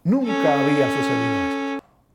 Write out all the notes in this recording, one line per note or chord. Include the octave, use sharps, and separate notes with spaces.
C#4 A4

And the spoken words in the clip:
Nunca había sucedido esto.